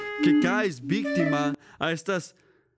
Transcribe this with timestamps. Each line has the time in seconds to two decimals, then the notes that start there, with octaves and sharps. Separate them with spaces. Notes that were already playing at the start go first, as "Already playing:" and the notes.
Already playing: G#4
0.18 D4
0.41 B3
0.82 C#4
1.04 D5
1.20 E5
1.26 D5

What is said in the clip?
que caes víctima a estas